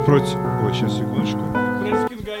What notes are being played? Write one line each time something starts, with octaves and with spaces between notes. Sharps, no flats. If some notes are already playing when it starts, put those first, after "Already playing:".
Already playing: C#2 B2 G#4 A4
F#3
B2
G#2
G#2
B3 B4
B3 A4